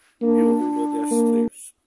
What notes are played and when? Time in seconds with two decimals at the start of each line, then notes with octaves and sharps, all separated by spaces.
0.22 A#3 D4
1.11 A#3